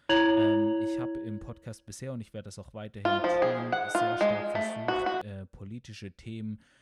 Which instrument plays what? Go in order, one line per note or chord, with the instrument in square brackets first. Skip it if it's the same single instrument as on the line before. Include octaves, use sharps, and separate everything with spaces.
[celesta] E4 C#5 A#5 G#6 F7 F#7
[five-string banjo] F4
F3
G#4
F#5
F4
G#3
A3
F#4
F#4